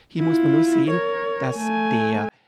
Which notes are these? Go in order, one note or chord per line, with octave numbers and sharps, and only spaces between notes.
E4 F4
A#4 C#5
A3 G#5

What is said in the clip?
Hier muss man nur sehen, dass der